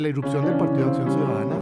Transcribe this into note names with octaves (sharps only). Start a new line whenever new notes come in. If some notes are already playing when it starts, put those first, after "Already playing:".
C#3 C#4
E3 D4
C#4
C#3
C4
C#3
G3 C#4
G3